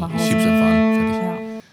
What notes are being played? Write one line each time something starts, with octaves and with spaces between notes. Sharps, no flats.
A3